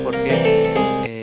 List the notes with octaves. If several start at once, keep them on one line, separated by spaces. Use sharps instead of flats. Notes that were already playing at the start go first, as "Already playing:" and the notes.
Already playing: C2
A#3 A#4
C3 E3 G3
A3 A4
A4
C2 G#3 G#4